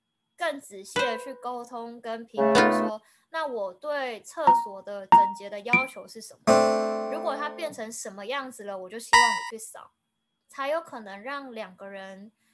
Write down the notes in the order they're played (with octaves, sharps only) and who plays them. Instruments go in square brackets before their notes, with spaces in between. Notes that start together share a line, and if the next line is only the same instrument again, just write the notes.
[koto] B4 C5
[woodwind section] C#3 A3
[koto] B3 D#4 F4
[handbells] A#5
A#5
D7
[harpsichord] A3 C4 D4
[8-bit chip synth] A#5 B5